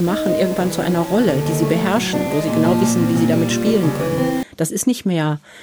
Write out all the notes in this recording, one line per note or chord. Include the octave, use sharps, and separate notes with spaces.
D#4
G#3
G2
E3
C#4
F3
D#2
D3
D#2
A3
A2
F#3
D4
G#3
A#2
F3
A#2
C4
A#2
G3
F4
G3
C#3
E3
C4